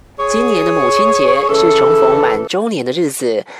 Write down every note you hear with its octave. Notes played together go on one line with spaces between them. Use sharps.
G#4 C#5
C#3 E3 A4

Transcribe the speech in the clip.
今年的母亲节是重逢满周年的日子。